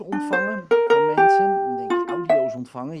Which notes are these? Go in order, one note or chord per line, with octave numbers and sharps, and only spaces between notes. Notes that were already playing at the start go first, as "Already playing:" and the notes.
D4
C5
A#4
A#4
G4
F4
F4
E5